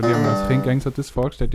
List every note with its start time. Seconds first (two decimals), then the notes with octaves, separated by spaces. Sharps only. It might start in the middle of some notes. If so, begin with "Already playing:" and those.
0.03 A#2
0.14 D3
0.24 G2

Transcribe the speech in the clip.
Und ich habe mir als Kind gäng so das vorgestellt.